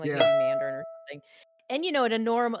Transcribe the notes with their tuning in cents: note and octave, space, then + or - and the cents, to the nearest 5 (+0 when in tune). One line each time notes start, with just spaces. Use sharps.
E5 -5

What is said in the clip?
like Yeah. maybe Mandarin or something. And you know, in a normal,